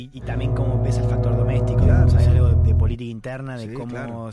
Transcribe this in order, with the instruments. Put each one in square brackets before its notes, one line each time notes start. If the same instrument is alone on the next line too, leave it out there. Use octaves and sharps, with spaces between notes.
[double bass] A1 B2
[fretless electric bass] E1